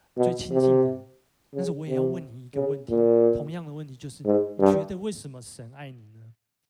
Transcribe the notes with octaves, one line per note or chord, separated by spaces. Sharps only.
B2
C3
C#3
C3
C#3
A#2
G#2
G2